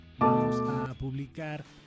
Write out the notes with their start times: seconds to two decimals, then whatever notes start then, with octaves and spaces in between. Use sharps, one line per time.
0.21 B2 A3 A5 D6